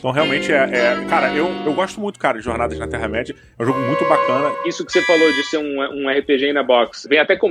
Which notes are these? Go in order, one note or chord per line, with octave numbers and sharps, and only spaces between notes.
G1 F4 G4 C5
E4 A#4
F#3 A#3 F#4
D#2
B4 C#5 C6
B5 D6 G#6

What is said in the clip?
Então, realmente, é. é- cara, eu, eu gosto muito, cara, de Jornadas na Terra-média. É um jogo muito bacana. Isso que você falou de ser um, um RPG na box, vem até com o